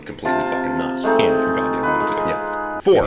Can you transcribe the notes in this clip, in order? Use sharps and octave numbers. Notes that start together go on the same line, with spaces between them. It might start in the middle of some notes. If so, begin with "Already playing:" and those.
C3 F4 A5
G#3 A3 C4 D#4
D#4 F4 B4
G#3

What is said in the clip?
completely fucking nuts. and a goddamn lunatic. Yeah. And Four.